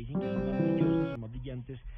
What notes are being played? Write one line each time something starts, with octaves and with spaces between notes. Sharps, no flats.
G3
C4
G3
C4
E3
E3 C#4